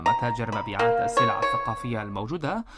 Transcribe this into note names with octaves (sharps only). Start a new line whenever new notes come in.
A#5
B5
A#3
C#5
C#5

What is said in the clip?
متاجر مبيعات السلع الثقافية الموجودة